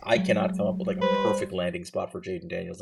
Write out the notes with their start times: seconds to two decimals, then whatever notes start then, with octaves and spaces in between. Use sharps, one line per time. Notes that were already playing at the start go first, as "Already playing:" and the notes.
0.15 F#3 G#3
1.01 G3 B4 C5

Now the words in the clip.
I cannot come up with like a perfect landing spot for Jayden Daniels.